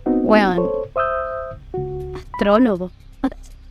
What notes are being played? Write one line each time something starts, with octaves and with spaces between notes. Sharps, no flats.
B3 C4 D#4 F#4
A4 C5 C#5
C5 E5 D#6 E6 G6
C#2 F#4
B5